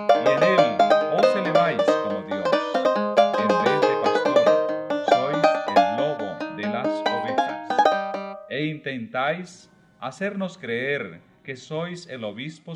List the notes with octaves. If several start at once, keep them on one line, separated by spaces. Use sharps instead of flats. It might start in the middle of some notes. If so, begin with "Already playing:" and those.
Already playing: G#3
D5 F5
D#3
C5 D#5
B3
C5 D#5
D#3 D5 F5
G#3 F5
D#5 G5
D#3
F5
B3 C5 D#5
D#3
D5 F5
D#3
D5
D#3 C5 D#5
D#3
D4
C5
D#4 B4 D5
C4 F5
C5 D#5
G#3
G#3 D5 F5
G#3 G#4 C5
G#4 C5
G#3
G4 B4
D#3 G#4 C5
D#3 G#4
B4
D4 C5
D5
D#3 C5 D#5
D#3
D4
G5
G3 D5 F5
D4
D#5 G5
D4
B5
D4 F5 G#5
D4
D4
D#4
G#3
D#4
G#3 G5 B5
C4
F5 G#5
D#4
B3 G5
G#5
D#5 G5
G3
G3